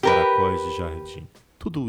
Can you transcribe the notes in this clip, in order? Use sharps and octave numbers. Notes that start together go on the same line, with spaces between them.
G4 A#4 B4